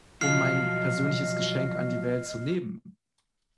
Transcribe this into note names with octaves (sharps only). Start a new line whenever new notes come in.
B2 F3 F#3 F4 D#5 F6 C7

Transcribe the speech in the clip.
um mein persönliches Geschenk an die Welt zu leben?